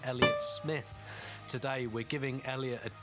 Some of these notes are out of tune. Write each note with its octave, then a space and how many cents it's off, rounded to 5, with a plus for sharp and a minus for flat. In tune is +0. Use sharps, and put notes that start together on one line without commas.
D5 +5